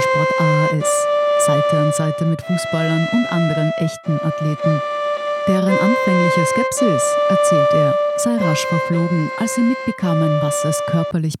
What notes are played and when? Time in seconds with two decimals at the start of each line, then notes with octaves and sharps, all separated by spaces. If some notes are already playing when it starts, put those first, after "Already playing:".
Already playing: C5
0.82 D5
2.45 E5
4.06 D5
4.61 D5
5.69 C5
6.77 D5
8.39 C5
8.94 C5
10.02 D5